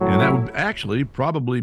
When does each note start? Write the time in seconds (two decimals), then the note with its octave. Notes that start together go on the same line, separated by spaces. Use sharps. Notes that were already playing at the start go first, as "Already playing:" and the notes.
Already playing: A2 F#3
0.19 E4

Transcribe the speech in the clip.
and that would actually probably